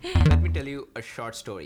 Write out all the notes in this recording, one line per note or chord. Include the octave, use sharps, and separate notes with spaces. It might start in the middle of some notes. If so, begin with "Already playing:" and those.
F2
E2
D#3
E2